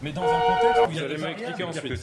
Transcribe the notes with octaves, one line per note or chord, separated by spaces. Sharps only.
A#4 F#5
F#5